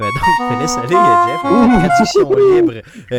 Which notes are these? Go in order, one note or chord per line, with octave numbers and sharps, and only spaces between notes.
C#6
A#5
B3
F4
C6
C#4
F#5
F5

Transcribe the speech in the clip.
Donc je te laisse aller, Jeff, avec la traduction libre